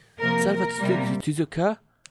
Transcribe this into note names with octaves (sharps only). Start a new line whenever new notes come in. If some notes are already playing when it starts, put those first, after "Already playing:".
C3 F3 A#3 A#4
A#4
C3 G3 A#3